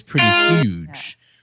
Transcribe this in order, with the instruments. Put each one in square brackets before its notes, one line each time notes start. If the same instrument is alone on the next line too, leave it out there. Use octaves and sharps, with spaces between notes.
[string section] G#3 D#4 G#4 [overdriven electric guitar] F4